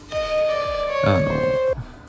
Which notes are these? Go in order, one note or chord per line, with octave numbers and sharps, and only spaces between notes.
D#5
D5
C#5
C5